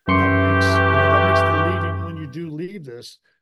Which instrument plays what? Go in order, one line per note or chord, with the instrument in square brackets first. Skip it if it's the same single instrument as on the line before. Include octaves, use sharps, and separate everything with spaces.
[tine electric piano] F#2 C6 C#7 [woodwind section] E3 A3 G4